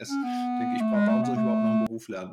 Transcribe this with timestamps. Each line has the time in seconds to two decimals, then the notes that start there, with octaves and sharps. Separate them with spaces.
0.09 C#4
0.23 B3
0.80 A3
0.94 G#3
1.08 A3
1.23 B3
1.36 A3